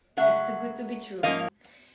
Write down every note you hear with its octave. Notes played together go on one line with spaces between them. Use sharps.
C#3 F#3 A3 E5 F#5
G#2 F3 A#3 C#4 D#5 F5